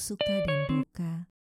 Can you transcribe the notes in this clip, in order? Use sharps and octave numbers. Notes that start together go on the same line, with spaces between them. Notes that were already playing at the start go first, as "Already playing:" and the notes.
D5
C#5
C4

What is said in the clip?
suka dan duka,